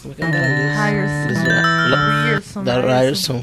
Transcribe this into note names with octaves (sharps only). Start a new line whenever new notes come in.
E3 A#6
D3 A6
C3 A#6
D3
E3
A6
G6
E6
F6
D3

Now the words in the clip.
Como é que é o nome dela? Liz? Ryerson. Liz La- Ryerson, da Ryerson.